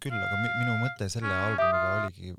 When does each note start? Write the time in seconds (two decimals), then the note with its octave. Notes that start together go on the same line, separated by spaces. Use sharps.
0.11 F5
1.23 C#4
1.58 G4 E5 D#6
1.73 F4